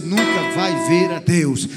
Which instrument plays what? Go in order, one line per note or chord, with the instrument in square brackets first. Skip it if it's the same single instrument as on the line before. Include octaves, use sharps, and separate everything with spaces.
[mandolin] E4